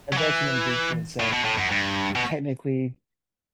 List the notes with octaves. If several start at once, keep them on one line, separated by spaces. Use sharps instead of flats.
F#3
E3
A2
B2
A2
F#2
G2
B2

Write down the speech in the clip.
I read something briefly that said technically